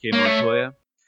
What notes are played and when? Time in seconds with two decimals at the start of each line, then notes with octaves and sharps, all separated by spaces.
0.13 A#3 C#5
0.26 A3